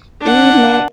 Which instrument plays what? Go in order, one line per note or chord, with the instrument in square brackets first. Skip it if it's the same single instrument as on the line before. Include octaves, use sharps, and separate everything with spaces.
[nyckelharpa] D4 F#5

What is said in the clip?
y me